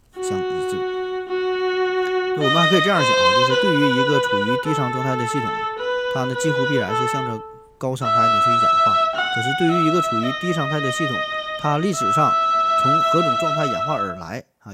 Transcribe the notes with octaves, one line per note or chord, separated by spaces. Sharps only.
F#4
F#4
D#5
C5
B4
A4
B4
B4
A4
E5
F#5
E5
D#5
E5